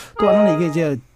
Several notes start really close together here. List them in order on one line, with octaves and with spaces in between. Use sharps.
A#4 G#4 D#5